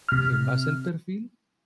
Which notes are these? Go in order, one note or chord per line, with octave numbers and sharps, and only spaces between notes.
C3 F6